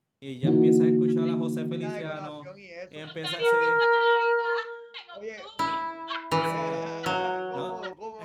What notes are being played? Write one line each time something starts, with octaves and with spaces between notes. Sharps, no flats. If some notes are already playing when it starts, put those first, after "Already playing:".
D3 E3 A#3 D#4 E4 F#4
A#4
E4
E3
F#3